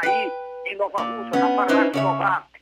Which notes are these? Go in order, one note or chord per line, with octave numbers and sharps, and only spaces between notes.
B4 G5
A#2
B3 C#4
C#4 D#4 E4 B4 C5
C#3 C#5 E5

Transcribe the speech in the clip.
aí em Nova Russa, na farmácia Inovar,